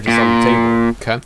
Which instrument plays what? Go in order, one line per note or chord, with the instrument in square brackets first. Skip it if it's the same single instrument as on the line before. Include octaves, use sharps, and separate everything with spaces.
[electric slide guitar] A#2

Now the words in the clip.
just on the table. Okay.